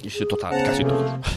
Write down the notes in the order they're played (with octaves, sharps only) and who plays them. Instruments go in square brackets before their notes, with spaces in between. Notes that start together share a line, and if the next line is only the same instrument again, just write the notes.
[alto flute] G#4
[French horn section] C#3 B3 [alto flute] C5 [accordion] F#5 A5 A#5
[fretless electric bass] C3 [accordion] F3 A3 A#3 [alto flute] A4